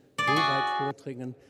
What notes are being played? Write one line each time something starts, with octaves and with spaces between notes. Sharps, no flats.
D5
G#4
F#4